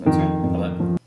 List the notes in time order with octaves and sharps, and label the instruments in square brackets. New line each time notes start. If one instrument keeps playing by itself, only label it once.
[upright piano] F2 [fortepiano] D#3
[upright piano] F2
F3